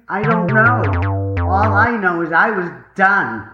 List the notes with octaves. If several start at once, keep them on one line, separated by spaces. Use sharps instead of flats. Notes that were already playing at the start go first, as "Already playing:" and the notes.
D3
F3
C3
A2
G2
F2
G2
F2
G2